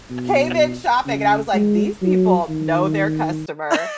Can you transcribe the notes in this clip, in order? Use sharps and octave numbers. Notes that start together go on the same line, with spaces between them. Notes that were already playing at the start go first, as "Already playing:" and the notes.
B2
C#3
G#3
F#3
D#3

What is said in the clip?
came in shopping. And I was like, these people know their customer.